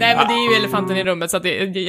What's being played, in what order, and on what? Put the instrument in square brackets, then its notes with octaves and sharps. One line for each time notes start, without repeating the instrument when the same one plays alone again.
[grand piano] F#5
G#5
A#5
C6
[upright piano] C3 [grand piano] C#6
[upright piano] F#3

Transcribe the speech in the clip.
Nej, men det är ju elefanten i rummet, så att det,